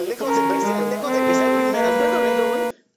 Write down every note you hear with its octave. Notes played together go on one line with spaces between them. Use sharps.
C#4 A#4
G#3
C4 A4
A#3 B4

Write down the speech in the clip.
Lejos de que sea, lejos de que sea el primer amor, ¿Estás dormido, güey?